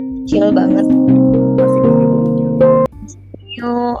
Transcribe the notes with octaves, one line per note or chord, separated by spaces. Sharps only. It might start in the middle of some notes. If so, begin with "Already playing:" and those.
Already playing: C4
C3 G3 A#3 D#4
C4
D#4
C4
C3 G3 A#3 C4
A#4
C5
D#3 A#3 A#4
D#3 A#3 C5